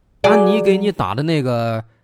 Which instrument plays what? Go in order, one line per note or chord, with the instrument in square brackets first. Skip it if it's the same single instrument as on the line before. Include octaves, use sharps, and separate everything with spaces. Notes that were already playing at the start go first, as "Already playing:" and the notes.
[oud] F#3 G#4 D5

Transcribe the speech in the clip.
安妮给你打的那个